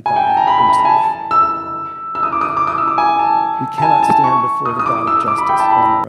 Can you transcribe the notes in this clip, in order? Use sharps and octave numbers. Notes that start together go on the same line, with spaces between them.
G#5
G5
A5
A#5
B5
B5
A#5
A5
G#5
A5
A5
E6
E6
D#6
D6
D#6
D6
D#6
E6
D6
G#5
A5
A5
G#5
A5
C#6
D#6
D#6
D6
E6
D#6
D6
B5
G5
A5
B5
A#5